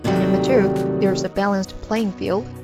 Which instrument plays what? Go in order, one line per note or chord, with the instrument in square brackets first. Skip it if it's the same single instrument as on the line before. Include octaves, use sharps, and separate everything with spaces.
[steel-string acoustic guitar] A2 C3 D#3 F#3 G3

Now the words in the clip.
And number two, there's a balanced playing field.